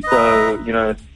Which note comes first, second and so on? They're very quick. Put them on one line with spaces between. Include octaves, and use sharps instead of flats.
D#5 B4 A#5 E5